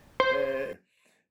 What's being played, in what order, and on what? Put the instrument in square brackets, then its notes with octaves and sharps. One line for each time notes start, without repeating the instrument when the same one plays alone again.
[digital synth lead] C5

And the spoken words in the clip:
é,